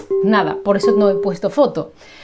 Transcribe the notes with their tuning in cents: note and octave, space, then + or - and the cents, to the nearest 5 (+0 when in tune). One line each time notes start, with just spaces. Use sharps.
G4 -15
G4 +40